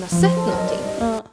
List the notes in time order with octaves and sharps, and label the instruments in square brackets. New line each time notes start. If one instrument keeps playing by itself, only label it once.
[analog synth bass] F3
[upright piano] C5
A4
[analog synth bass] F#3 [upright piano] A#4
[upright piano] D#5
[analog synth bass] G3 [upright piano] D5
[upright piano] D#5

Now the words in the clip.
med har sett någonting.